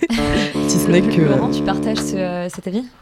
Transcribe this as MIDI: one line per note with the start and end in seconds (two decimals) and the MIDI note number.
0.17 0.46 50
0.54 2.31 38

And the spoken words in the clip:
si ce n'est que Laurent, tu partages ce- euh, cet avis?